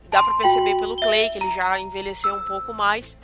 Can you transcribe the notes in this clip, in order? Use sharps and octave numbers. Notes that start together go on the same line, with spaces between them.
A5 C6
F#4 G5 F#7
E5 G7
A#5
E6